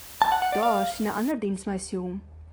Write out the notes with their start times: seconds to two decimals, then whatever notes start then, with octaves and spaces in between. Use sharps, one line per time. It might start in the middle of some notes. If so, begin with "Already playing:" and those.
0.22 A5
0.32 F#5
0.42 F#5
0.52 D5
0.63 F5